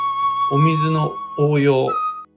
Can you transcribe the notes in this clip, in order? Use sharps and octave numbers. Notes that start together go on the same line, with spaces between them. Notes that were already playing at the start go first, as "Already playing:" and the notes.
Already playing: C#6
E6
D#6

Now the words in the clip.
お水の応用、